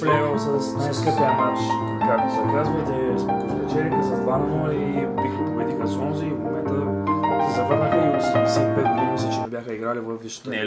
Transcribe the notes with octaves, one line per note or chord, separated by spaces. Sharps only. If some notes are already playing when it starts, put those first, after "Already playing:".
C6
A2 A#5
A3
C4
A2
A2
G5
A3 A5
A#5
C4 C6
A2
A#5
A2
A3 A5
C4 G5
A5
A2 A#5
D2
C3
G3
A#3 G5
D2
C3
G3 A5
A#3
D2
C3
G3
A#3
G2 A#5
D#3
A#3
G2
G2
D#3
A#3
G2
G2
D#3 C6
A#5
A#3 F5
G5
G2 F5
A2 D#5
F5
F3 D#5
F5
C4 D#5
F5
A2 D#5
F5
A2 D#5
F3
G5
C4 A5
A2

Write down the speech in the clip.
плейоф, с най-скъпия матч, както се казва, те го спечелиха с 2 на 0 и биха победиха Сонзи и в момента се завърнаха и от 75 години мисля, че не бяха играли в Висшата Не е,